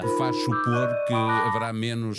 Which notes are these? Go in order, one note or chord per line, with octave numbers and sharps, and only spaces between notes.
D#4 F4 A#4 C5 B5
D6 E6 G6
D5 D#5 C#6 F#6 D#7
G5 B5 C#6 D#6 D7
A5 B5 D6 F#6 A#6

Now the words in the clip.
o que faz supor que haverá menos.